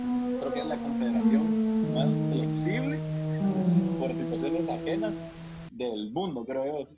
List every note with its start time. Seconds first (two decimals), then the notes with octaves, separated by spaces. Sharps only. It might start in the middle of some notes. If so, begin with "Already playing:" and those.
Already playing: B3
0.36 C4
0.46 B3
0.56 A#3
1.15 A#3
1.20 A3
1.83 D#3
3.40 G3
3.51 F#3
3.62 F3
3.72 E3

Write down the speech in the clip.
creo que es la confederación más flexible por situaciones ajenas del mundo, creo yo.